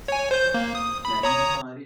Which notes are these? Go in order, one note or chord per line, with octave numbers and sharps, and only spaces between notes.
C#5 G#5
C5 G6
A#3
D#6
B5
C#5 A#5 D#6